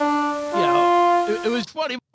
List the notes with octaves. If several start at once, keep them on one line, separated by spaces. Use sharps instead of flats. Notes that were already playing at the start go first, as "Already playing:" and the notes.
Already playing: D4
F4